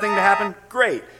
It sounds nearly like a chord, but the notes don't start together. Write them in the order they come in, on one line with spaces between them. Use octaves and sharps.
D#6 A5 A#5 E5